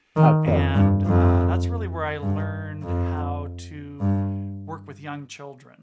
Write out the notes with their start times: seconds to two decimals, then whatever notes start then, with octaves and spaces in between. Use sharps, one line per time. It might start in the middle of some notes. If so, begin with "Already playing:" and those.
0.16 D#3
0.46 F2
0.75 G2
1.06 F2
2.23 G2
2.83 F2
4.01 G2